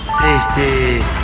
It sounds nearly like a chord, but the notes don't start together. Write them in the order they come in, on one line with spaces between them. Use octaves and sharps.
A5 D6 F#6 G5 B5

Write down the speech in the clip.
este,